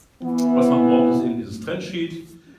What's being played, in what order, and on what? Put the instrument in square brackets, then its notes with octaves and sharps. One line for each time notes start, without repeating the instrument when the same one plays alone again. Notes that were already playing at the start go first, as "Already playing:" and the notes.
[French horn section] E3 B3